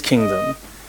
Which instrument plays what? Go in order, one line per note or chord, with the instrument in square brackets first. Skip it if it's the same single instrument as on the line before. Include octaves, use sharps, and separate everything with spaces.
[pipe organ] D#5